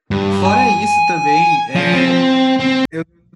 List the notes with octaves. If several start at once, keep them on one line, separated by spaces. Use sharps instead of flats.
G2
G#5
F3
C4
C4